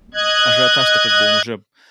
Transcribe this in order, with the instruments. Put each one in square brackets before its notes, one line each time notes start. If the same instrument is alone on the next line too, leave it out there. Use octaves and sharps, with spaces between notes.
[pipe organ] D#5 F#6 G#6